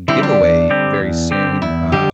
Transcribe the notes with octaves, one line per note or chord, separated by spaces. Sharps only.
D3 G3 C4 E4 G4
D4
E2
D3 G3 C4 G4
E2
D3 G3 C4 G4
E2 E4
D3 G3 G4